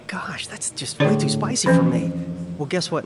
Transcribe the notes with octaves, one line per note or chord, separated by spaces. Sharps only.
A2 D3 G#4 C#5 D5
F2 E3 F3 C#4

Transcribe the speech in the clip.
gosh, that's just way too spicy for me." Well, guess what?